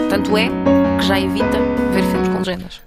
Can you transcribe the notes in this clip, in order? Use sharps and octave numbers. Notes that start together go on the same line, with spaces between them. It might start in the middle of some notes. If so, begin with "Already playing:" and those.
Already playing: B3 D#4 D#5
F#2
F#3
F#3
F#2 C#4 C#5
F#2
F#2
F#2
C#2 B3 B4
B3
B3
F#3
F#3 F#4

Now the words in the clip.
Tanto é que já evita ver filmes com legendas.